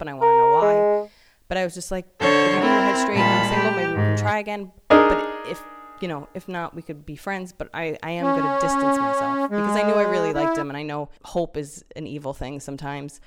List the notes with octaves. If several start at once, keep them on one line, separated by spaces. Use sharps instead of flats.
A#4
G#3
D3 A4 C5 C#5
C4 E4 A#4
A#2 G3 G#3 F4 A5 B5
G4
G#2
D4 D#4 G#4 A#4 D#5
C#4
G#3
E4